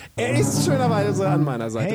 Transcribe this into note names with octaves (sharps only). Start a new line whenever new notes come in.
A2
B2
A2 C#3 G#3 C#4
D3
D3
E3
D3
D3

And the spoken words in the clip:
er ist schönerweise an meiner Seite.